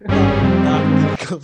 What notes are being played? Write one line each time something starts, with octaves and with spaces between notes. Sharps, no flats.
G#1 G2 G3 C#4 G#4
F2 C3 G3 C4
G2 D#3 G#3 C4